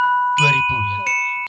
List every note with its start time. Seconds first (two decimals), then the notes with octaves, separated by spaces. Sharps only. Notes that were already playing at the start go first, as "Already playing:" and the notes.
Already playing: B5 F#6
0.38 D#7 F#7
1.06 C#7 E7